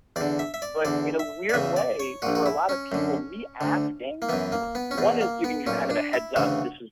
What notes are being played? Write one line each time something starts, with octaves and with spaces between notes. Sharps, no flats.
E2 D3 D5
E5
E5
D5
E2 D3 D5
E5
D5
E2 C#3 E3 E5
D5
C#5
A#1 A#2 F#4
F#4
E4
C#4
F#2 D3
D2 D3
A#3
F#2 E3 B3
A#3
B3
C#4
E2 B2 B3
A#3
B3
B1 A#2 C#4
D4
E4
D2 C#3 E3 F#4